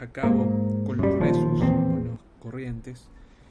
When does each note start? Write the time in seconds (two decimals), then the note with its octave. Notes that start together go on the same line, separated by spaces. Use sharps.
0.23 G#2 A#3
0.99 F#2 G3
1.20 D#1 D#2 F3
1.60 A#1 E2 F3 C4